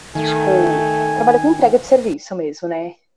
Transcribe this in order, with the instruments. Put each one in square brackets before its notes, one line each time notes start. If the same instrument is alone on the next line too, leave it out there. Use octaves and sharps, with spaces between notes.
[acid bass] D#3 [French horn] A3 [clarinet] G#5